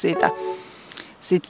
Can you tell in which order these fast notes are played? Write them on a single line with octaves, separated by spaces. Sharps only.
C#5 F#4 A4 A5